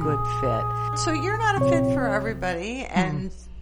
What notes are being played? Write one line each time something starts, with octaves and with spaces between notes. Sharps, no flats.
A#2 G#4
C3 F3 C4 C#5 C#6